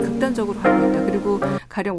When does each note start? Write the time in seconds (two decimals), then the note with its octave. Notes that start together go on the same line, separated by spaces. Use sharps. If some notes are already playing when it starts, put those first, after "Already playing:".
Already playing: C#3 G3 A#3
0.64 D#3 G3 C4 F4 A#4
1.42 C#3 G3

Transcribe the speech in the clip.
극단적으로 가고 있다. 그리고 가령